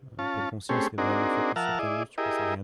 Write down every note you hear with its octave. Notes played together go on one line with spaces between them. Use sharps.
C#4 F4 A5
A3 C4 C#4 G4 G#4
C4 D4 D#4 F#4 G#4 A#4
F3 A#4 E5 F#5 A5 F6
E4 G#4 D5 D#5
E4 G4 G#4 A#4 D#5